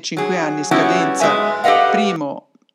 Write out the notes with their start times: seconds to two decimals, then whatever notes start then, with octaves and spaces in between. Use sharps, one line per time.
0.17 F#3 G#4
0.71 G3 B3 C#4 E4 F#4
1.20 G#2 G#3 B4 E5 G#5
1.64 G4 A4 B4 D#5 F5 F#5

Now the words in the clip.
5 anni scadenza primo